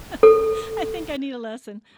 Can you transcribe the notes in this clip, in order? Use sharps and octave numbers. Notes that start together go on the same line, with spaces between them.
A4